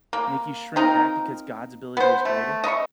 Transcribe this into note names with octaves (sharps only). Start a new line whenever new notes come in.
A#3
C4 D#4 F4 A#4
B3 C5
A3
D#5 E5 B5 C#6